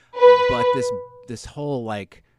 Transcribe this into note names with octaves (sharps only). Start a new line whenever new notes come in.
B4